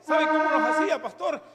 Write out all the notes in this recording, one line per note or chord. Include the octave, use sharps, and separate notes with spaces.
D#4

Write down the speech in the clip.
¿Sabe cómo los hacía, pastor?